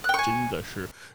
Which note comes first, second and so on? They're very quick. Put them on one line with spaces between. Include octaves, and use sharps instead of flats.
F#6 G5 C#6 G#5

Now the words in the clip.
真的是